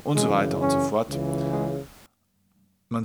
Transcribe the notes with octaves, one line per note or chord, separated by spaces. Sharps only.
F#2 C#3 E3 G#3
C#4
C#2 C#3 E3
G#3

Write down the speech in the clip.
und so weiter und so fort. Man